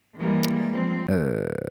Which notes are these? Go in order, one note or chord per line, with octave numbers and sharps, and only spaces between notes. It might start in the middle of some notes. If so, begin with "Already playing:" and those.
E3 G3 G#3 A#3
F3 C4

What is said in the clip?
Euh,